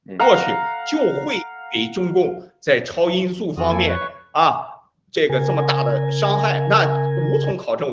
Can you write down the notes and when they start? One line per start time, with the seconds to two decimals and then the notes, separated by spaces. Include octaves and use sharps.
0.19 F5 F#5 A#5
3.57 F2 F4 F#4 D#6
3.70 A#3 A4 G#5
3.88 B4 C#5 C#6
5.30 C#3 A#4 G#5